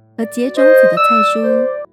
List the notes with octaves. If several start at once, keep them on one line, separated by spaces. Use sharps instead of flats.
D5
C5 D#5
D5 E6
C5